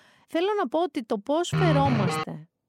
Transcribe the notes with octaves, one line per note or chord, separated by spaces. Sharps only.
D#2
A2 C#3
A#4 G5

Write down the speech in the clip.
Θέλω να πω ότι το πώς φερόμαστε